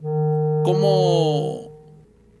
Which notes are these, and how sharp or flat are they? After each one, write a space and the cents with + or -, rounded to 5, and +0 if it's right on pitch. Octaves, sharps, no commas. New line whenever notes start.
D#3 -30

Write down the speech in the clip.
cómo